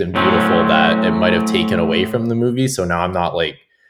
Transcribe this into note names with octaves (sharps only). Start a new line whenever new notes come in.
A2 F#3 C4 C#4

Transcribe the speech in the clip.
and beautiful that it might have taken away from the movie. So now I'm not like